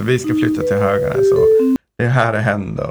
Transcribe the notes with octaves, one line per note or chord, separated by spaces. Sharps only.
D#4
B4
G4
A4
C4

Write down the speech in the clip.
och vi ska flytta till Höganäs och det är här det händer.